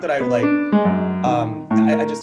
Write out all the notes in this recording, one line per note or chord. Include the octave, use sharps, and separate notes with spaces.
B3
D4
G#3
F#2
D#3
A2
A#4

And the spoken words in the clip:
that i like um I, I, just